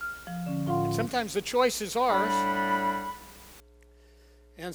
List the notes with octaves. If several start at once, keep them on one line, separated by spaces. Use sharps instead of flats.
F6
F3
D3 C#4
A2 F4 F5 F#5 C6
A2 G3 D4 F#5 B5